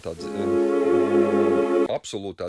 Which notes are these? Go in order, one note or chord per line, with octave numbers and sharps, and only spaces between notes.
G#3 C#4 F4 A4